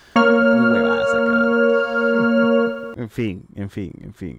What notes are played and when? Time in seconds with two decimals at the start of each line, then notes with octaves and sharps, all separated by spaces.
0.16 A#3 C#5 F6